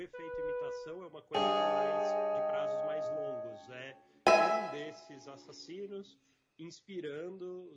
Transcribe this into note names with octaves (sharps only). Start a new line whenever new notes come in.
B4
G2 G#4 C#5 D#5 G5 A5
E5 G#5